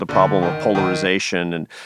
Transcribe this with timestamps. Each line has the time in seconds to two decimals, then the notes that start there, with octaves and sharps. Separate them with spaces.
0.09 D3
0.43 D#3
0.75 D#3